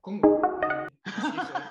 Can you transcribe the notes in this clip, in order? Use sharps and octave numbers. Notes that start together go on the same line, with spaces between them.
D#4 G#4
F#4
D#5
F#5